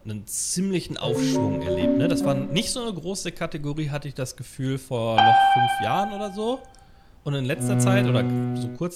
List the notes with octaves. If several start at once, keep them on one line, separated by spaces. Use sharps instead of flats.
D3 A4
C4
F#4 D5 A#5
F#4 D5
B3 C#4 D5
G3 C#5
G5
B2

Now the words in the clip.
einen ziemlichen Aufschwung erlebt. Ne? Das war nicht so eine große Kategorie, hatte ich das Gefühl, vor noch fünf Jahren oder so. Und in letzter Zeit oder so kurz